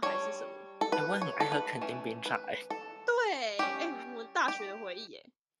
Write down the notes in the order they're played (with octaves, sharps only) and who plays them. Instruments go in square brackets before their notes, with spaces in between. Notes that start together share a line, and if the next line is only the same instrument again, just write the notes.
[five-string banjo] G3 D4 C#5
A4
B4
C#5
A4
B4
E3 A3 C#4
B4
A4
G3 C#4 G4
G4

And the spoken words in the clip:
还是什么？哎、我很爱喝垦丁冰茶、哎，对，哎、我们大学的回忆，哎，